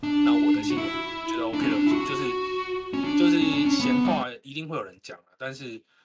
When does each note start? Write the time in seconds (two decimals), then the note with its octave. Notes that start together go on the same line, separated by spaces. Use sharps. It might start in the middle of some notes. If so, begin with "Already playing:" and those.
0.03 D4
0.70 F#4
0.78 E4
1.53 D4
1.61 C#4
1.70 D4
1.87 E4
1.92 F#4
2.93 C#4
3.04 D4
3.42 C#4
3.54 D4
3.65 C#4
3.80 B3
4.05 G3